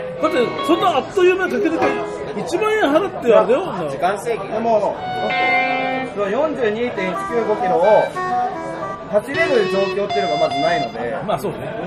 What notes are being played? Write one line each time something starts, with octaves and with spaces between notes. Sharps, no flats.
D#4 F#4
C#5
E4 G#4
F#5
C4
E4
G4
E4
B3
G5
F#4
B3
E4
G4
F#4
F5
F5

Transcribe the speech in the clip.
だってそんなあっという間にかけてけ1万円払ってあれだよ、時間制限でも、その42.195キロを 走れる状況っていうのがまずないので、まあそうね。